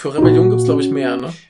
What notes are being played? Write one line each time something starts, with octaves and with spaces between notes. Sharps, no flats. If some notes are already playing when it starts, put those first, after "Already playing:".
D#4
A#2 F#4
C#4